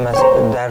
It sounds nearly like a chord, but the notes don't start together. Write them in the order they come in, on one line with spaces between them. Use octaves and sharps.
C#5 G5 C5 A#5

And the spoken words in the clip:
در